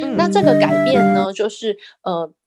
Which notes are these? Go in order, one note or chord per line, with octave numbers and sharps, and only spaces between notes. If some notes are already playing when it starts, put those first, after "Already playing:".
Already playing: D#4
G3
D3 D#5
D3 E5
G3 F5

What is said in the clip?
那这个改变呢，就是呃。